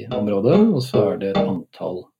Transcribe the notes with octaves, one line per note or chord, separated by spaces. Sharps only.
B2
G#3 C#4
G#2
D#3 G3 C#4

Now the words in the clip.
området, og så er det et antall